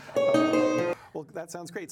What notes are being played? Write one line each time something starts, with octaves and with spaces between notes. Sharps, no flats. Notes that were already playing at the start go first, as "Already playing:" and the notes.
C#5
D#4
C5
F3